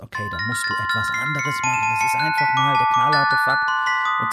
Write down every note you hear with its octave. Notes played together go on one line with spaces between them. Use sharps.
C6 A6
F6
A#6
F6
A6
C6
F6 A6
F6
C7
F6
C#7
C6
A5 D#7
E7
A5 D#7
A5 C#7
F#6
A5 B6
D6
A5
D6
F#6 A6
F#6
F#6
C6
C6 B6
D#6